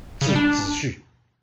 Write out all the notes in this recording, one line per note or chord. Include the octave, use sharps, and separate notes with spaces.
C#3
G3
D4